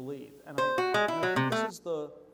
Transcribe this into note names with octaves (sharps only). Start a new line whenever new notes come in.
C5
F#4
G#3
E4
F#3
C3
A3